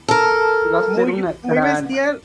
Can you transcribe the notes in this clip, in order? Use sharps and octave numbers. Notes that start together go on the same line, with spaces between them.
A4 A#4